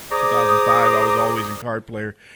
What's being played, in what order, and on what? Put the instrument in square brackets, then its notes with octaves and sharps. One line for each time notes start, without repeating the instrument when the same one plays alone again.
[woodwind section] G#4 C5 D5 A#5 D6 D#6